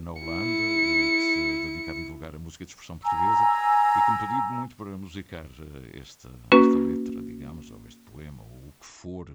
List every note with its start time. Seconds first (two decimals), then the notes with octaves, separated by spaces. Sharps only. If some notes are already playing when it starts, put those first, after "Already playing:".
0.22 E4 C#7
3.04 G#5 A#5 E6
6.52 A#3 C#4 F#4 B4